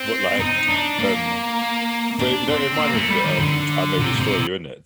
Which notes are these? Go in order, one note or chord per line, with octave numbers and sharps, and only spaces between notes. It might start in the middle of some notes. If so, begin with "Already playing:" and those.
Already playing: C4
D#4
D4
A#3
D4
C4
A#3
A3
G3
D#3
D3
C3
A#2
C3